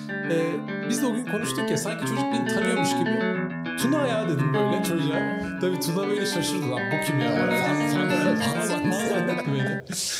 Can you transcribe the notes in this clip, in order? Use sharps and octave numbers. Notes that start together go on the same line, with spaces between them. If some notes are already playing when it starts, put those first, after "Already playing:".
Already playing: D2
G3
D3
C4
D2
G3
D3
A3
E2
E3
C3
A3
E2
E3
C3
C#4
B2
A3
F#3
C#4
B2
A3
F#3
E2
E2
E3
C3
E2
E2
E3
C3
G#3
F#2
E3
C#3
G#3
F#2
E3
C#3
D4
D3
B3
G3
D4
D3
B3
G3
D#4
D3
A#3
F#3
D#4
D3
A#3
F#3
D4
A2
A#3
F3
D4
A2
A#3
F3
B3
C#2
G3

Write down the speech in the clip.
Ee, biz de o gün konuştuk ya sanki çocuk beni tanıyormuş gibi. Tuna ya dedim böyle çocuğa. Tabii Tuna böyle şaşırdı lan bu kim ya? Bana. fan, fan, Fan, fan, fan zannetti beni.